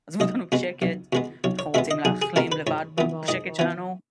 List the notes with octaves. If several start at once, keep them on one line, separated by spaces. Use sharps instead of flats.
B1 D#5
B2 G#3 B3
B1
B2 G#3 B3
B1 C#5
C#5
B2 G#3 B3 E5
D#5
B1 G#4
G#4
B2 G#3 B3 A#4
B4
G#2 C#5
E3 B3
G#2 D#5
E3 B3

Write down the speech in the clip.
עזבו אותנו בשקט, אנחנו רוצים להחלים לבד ברור, בשקט ברור. שלנו.